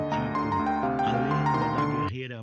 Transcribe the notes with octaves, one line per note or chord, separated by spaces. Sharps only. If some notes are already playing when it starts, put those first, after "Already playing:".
Already playing: D#2 D3 D#5
D2 A#5
D3 C6
A#5
D2
G5
C3 F5
G5
D2
F5
D2 C6
A#5
D#3 C6
A#5
D3 C6